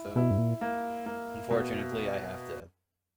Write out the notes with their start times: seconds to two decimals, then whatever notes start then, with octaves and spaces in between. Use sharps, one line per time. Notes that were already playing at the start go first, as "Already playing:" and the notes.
Already playing: E4
0.16 B2 E4
0.31 G2
0.38 A#2
0.61 A#3
1.06 A#3
1.51 B2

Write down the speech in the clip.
So unfortunately i have to